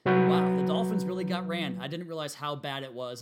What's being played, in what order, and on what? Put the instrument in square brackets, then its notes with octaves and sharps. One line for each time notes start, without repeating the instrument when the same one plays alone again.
[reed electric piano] C2 F#3 F#4 B4 G6